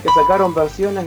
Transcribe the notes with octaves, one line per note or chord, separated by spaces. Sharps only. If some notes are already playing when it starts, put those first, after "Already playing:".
B5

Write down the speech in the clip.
que sacaron versiones